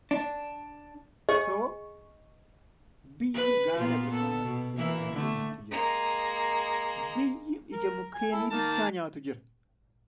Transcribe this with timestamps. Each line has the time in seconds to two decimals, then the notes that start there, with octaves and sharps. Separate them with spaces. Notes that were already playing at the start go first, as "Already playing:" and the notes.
0.11 D4
1.29 G#4 D#5 C#6
3.34 B4
3.78 A#2 B3 F4
4.11 B3 A4
4.45 B2
4.77 E3 A#3 E4
5.13 D3 A3
5.71 G#3 A#3
7.72 A#4
8.15 G#5
8.32 E4 A4 E5
8.50 D#3 A#3 A5